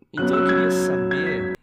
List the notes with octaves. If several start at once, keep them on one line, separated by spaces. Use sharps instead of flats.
C#3 F#3 B3 F#6
E6
G#6
G#6
B6